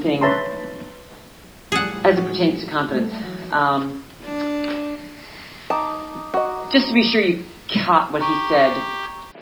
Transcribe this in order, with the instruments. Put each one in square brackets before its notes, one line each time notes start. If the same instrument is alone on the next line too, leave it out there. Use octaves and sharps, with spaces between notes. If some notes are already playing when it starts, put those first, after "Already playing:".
[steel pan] B4 C#5 E5 A5 A#5 C6
[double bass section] A2 F3 G3 [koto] G#4 A4 F#5
[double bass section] G#3 [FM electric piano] F#4
[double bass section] G3 A3
E3 F#3
[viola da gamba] D4
[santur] D#4 D6 [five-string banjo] A5
[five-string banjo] F#4 D#5
[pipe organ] G4 [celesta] A#5 C#6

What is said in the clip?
thing as it pertains to confidence. Um, just to be sure you caught what he said.